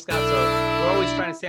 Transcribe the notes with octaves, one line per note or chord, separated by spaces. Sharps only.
B1 D4 E4 A4